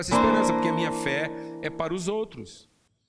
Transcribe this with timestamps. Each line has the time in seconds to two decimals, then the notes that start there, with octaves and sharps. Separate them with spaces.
0.11 E3 A#3 D4 C5